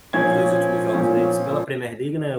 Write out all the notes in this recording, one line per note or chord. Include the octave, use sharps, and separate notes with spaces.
A#2 F3 C#4 G#6
A#2 F3 C#4